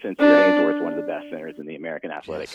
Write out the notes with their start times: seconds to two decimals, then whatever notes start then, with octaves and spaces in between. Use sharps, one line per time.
0.20 D4